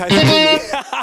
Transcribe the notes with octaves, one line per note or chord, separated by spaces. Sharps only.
G3
D#4
C3
D#4